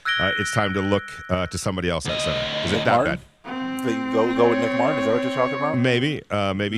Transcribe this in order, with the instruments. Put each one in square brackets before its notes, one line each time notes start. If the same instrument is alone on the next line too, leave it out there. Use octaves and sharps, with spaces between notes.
[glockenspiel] E6 F#6 G#6 A#6 D7 G7
[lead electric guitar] D2 D#5
[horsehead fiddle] C4
[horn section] C#5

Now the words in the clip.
uh, it's time to look uh, to somebody else at center? Is Nick it that Martin? bad? They go go with Nick Martin. Is that what you're talking about? Maybe, uh, maybe.